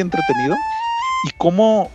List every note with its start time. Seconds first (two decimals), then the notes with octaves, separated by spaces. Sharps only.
0.12 G5
0.30 A5
0.35 G#5
0.50 G#5
0.57 A5
0.80 A#5
1.02 C6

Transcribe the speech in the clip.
entretenido. Y como,